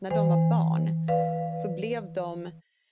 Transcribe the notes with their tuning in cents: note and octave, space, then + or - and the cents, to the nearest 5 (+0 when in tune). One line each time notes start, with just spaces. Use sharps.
E3 -30 C5 -25 G#5 -25
B4 +0 D5 -5 F5 +0